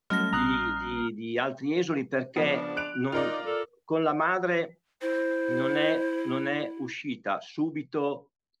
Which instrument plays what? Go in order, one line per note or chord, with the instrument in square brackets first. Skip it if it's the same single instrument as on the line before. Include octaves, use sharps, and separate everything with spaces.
[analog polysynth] F#3 A3 [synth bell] G3 C#4 A#6 [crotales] F6
[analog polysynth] A#1 C7 [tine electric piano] A#5 D#6 F#6
[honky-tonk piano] C#3 F3 B3 [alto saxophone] D4
[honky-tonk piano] F#6 D7 F7
[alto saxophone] D#4 [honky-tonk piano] F4 A#4 D5
[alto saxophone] A4
[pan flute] E4 [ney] C5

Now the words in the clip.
di, di, di, altri esuli perché non, con la madre non è, non è uscita subito,